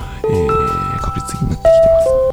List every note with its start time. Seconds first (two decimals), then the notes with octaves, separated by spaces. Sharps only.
0.24 A4
0.49 E6
1.65 E5
2.06 C5